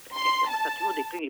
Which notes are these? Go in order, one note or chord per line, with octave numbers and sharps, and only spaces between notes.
C6
A5